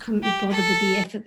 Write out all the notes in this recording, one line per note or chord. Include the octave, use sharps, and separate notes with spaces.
G4
A4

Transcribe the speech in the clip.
couldn't be bothered with the effort